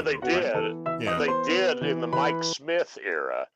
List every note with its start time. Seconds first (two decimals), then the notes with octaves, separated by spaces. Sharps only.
0.22 B3 F#4 F#5
0.54 E3 A4 A5
0.86 E3 E5 E6
1.07 D#5 D#6
1.17 B3
1.28 C5 C6
1.49 B3
1.81 E3
2.13 E3 B4 B5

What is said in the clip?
ago. Yeah, they did. Right? Yeah. They did in the Mike Smith era.